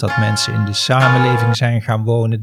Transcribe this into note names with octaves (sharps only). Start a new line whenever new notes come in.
C#4 F4
A#2 B3 C#4 F4 A#4 C#5